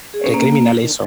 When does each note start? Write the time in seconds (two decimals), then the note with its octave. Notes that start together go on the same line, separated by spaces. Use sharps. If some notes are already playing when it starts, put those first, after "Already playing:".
0.14 G#4
0.24 C#4
0.34 A#3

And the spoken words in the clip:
Qué criminal eso.